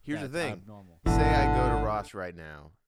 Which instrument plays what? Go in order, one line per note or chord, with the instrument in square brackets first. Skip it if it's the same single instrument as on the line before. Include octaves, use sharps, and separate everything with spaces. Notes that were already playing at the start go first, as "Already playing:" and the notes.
[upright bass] G#1 [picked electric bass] B2 E3 [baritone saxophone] D3